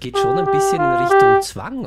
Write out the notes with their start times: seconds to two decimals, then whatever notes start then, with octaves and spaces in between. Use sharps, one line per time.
0.15 G4
0.46 G4
0.78 F4
1.10 G4